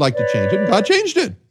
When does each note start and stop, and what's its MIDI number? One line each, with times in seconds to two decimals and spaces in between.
0.13 0.86 71
0.13 0.86 73
0.13 0.86 74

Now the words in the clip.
like to change it. And God changed it.